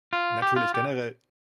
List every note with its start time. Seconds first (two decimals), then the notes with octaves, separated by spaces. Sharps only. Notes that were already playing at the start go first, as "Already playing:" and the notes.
0.13 F4
0.42 G4
0.56 F4
0.74 G4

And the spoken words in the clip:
Natürlich, generell.